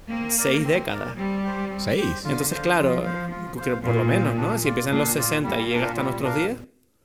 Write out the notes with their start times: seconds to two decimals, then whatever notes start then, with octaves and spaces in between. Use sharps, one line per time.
0.10 A#3 C4
0.37 A#4 D5
0.64 C4
0.90 A#4 D5
1.16 G3 C4
1.44 G4 C5
1.70 C4
1.97 G4 C5
2.24 D3 F4
2.51 C5 F5
2.77 F3 F4
3.03 C5 F5
3.31 F4
3.57 C5 F5
3.84 A#2 F4
4.10 C5 F5
4.37 D4
4.64 F4 D5
4.91 A#2 D4
5.17 F4 D5
5.43 A#2 G3
5.70 D4 A#4 F5
5.97 G3
6.24 D4 A#4 F5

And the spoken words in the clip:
seis décadas. ¿Seis? Entonces, claro, por lo menos, ¿no? Si empieza en los 60 y llega hasta nuestros días.